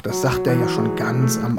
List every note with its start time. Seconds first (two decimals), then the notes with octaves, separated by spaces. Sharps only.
0.10 F#3
0.32 F#3
0.48 E3
0.54 F#3
0.76 G#3
1.00 A3
1.22 A3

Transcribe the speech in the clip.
Das sagt er ja schon ganz am